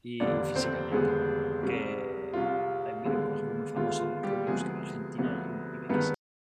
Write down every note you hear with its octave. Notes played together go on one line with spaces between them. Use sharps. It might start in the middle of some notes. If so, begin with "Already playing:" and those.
F1 D#2 D3 G3 B3 D4 D5
C4 C5
F1 D#2 D3 G3 G#3 B3 G#4
C2 C3 G3
C2 C3 G3 F4
D#2 D3 G#3 B3
D#2 D3 G#3 B3 F4
F4
G3 G4
D2 C3 F3 G#3 B3 G#4
D2 C3 F3 B3
G2 D#3 G#3 B3 B4